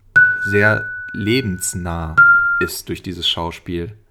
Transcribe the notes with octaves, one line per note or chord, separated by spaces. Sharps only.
F#6
F6